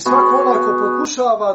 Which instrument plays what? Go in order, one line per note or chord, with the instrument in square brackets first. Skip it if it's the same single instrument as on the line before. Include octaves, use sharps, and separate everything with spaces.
[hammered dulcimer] B3 F#4 G#4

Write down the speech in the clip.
svako onaj ko pokušava